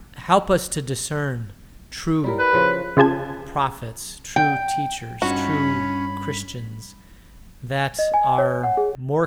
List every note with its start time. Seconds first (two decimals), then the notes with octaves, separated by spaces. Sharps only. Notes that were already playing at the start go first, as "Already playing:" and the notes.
2.24 G3 E4 A#4
2.39 B4
2.53 C#3 F3
2.97 C#3 F4 G#4 A5 G#6
4.36 G5
5.22 G2 C#4 D#4 F4 F#4 B5
7.99 D#5
8.14 G#5
8.38 C#5
8.63 F#5
8.77 G#4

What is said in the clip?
help us to discern true prophets, true teachers, true Christians that are more